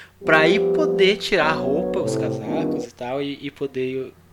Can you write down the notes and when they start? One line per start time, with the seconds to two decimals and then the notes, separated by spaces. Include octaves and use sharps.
0.23 F3 G3 B3 G4
1.38 D2 F#3 B3 C#5
2.01 A2 C3
2.45 D#3 G3 B3 C#4 D4 F4